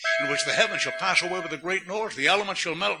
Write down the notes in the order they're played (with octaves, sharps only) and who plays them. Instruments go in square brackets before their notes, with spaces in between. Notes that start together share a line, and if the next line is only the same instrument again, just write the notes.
[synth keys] E5 G6 G#6 C7 C#7